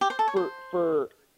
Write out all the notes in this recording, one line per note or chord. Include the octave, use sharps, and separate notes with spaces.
G4
C5
A4
C#5
C5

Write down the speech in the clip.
for for